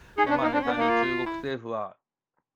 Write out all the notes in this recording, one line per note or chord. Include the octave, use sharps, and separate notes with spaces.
D#4 G#4
C#4
D4
B3
D#4
A#3
C4 D4
B3 C#4
D4
A#3 D#4
F4
E4